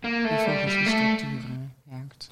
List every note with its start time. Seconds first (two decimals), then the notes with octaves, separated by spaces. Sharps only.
0.04 A#3
0.25 A3
0.46 G3
0.67 G3
0.87 A3